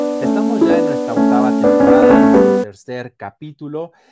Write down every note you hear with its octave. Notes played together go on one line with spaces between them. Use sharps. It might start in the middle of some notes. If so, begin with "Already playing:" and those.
Already playing: B3 D4
A3 C#4
E4
B3 D4
A3 C#4
B3 D4
C#4
B3 D4
B3
A3 C#4
C#4
G3 B3